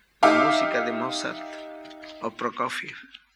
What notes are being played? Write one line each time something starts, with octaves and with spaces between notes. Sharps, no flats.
D#4 G4 E5 F5 D6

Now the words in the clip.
la música de Mozart o Prokofiev,